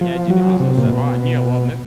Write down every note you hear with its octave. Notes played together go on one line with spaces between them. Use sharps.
F3
F#3
C3
A#2
B2